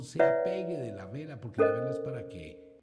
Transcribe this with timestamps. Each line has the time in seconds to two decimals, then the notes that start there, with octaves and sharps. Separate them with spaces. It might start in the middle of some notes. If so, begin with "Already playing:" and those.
0.19 E4 B4 C#5 D5 E5 F#5
1.58 C#4 A4 A#4 C5 D#5